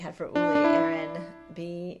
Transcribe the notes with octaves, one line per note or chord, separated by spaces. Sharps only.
D4
D4
E4